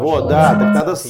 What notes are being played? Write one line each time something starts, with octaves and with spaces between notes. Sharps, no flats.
F#2
E3
G#3 F6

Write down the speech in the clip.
Вот, да, так надо с есть.